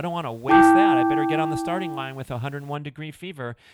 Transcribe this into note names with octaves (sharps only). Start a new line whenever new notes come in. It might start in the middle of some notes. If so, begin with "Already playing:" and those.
E4 G5 A5 D6 G6